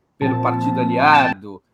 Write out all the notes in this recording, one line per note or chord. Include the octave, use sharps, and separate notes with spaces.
A#2 F3 C4 A5
G5
A5